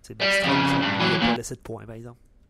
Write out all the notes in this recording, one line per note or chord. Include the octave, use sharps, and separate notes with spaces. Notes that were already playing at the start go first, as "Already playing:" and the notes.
G3
F2 C#3
G2
E3 F#3
A#2